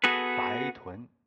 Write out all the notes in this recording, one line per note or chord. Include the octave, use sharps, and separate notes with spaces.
B3 F#4 G#4 A4 B4